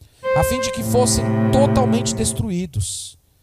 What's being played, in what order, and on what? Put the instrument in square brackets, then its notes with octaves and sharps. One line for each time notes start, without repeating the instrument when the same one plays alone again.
[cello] C5
A2 C3